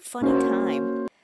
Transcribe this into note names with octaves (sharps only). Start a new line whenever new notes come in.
A#3 C#4 F#4 C5